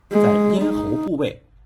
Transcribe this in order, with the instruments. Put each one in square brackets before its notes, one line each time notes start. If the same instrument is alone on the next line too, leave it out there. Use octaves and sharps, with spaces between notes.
[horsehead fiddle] G#3
D#4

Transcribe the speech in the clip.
在咽喉部位